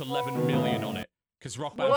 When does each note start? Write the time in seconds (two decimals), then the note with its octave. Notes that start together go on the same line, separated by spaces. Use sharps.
0.08 B4 F#5 B5
0.35 B2 D#3 B4
0.52 A2 C#3
0.63 D#5 F#5
0.71 A2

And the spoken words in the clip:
11 million on it because Rock Band 4.